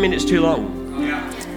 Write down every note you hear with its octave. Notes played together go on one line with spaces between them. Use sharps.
D4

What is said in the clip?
minutes too long.